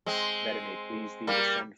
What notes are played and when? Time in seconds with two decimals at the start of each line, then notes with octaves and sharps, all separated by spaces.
0.06 G#3 C4
1.27 G3 A#3